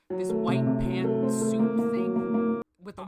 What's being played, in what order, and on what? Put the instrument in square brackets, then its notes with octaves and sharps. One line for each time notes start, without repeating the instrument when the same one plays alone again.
[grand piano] F#3
A3
C3
C3
F#3
A3
C4
A3
A#3
A#3
F#3
A#3
A#3